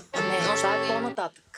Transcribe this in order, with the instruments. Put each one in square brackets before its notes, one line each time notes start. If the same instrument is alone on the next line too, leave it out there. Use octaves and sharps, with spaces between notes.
[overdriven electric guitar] C#4 G4 [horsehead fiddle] A4 [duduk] C#5